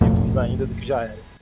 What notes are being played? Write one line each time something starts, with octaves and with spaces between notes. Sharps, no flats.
F#1 B1 F2 A2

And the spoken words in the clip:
ídolos ainda do que já era.